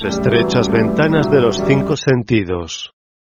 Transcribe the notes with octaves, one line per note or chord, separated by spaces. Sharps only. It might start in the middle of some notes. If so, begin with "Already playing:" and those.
Already playing: A2 A3
G3
E3 F#3
G3
A3
E3 G3
G3
A2 F#3
F#3
F#2 G3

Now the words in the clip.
estrechas ventanas de los cinco sentidos.